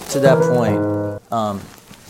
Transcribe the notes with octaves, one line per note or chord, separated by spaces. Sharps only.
C#5
E3
A#4
B4
G#2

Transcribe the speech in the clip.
to that point, um,